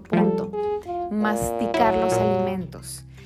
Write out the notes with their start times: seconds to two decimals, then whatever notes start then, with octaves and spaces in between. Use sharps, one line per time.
0.13 F3 G3 A4
0.53 G#4
0.86 F4
1.20 A#2
1.74 F#3 E4
2.12 A#2